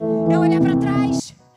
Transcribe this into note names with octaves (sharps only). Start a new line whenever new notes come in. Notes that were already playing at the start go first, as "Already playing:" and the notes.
Already playing: E3 A3
E3
C3
C3